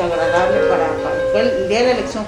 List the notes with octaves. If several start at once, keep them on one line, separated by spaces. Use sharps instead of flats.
C5
C#5
C5
C#4 G#4 A#4
C5
C5
C4 F4 G#4 C#5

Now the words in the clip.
agradable para, el día de la elección